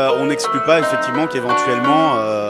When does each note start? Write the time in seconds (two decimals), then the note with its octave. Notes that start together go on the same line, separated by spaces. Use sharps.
0.09 A#4 D#5
0.44 A3
0.79 C4 D#4
1.14 B3
1.49 D4 F#4
1.84 C#4